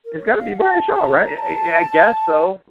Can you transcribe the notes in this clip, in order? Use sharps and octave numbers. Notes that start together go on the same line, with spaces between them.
A#4
C#5
D#5
F5
F#5
A5
A5
A#5
A5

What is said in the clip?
It's got to be Bryan Shaw, right? I, I guess so.